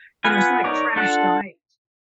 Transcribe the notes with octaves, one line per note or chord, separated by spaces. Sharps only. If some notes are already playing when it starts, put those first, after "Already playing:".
B3 F4 B4 F#5 G#5
D#4 A#4 C#5 D5
D4 F4 A4 F#5 A5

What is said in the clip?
you know, it's not like crash diet.